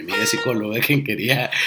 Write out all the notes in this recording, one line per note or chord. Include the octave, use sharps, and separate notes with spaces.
A#4